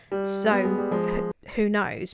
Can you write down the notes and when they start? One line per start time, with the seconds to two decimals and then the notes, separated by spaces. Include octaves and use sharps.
0.12 G3
0.51 B3
0.65 G#3
0.78 G3
0.91 F3 G#3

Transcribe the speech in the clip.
So who knows?